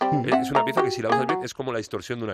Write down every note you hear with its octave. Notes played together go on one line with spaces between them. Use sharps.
G3 C4
C4 E5 F#5
A3 A#5
F#4 G4
A#3 G#4
F#3